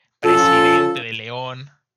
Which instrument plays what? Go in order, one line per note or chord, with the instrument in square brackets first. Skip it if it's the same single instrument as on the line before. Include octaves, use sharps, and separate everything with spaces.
[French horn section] F3 C#4 F4 [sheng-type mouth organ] A4